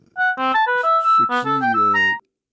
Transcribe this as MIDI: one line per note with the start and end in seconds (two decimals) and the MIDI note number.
0.18 0.30 78
0.38 0.53 60
0.54 0.64 81
0.67 0.82 71
0.83 0.98 76
1.04 1.23 88
1.30 1.39 59
1.45 1.57 69
1.62 1.73 79
1.74 1.94 88
1.94 2.11 82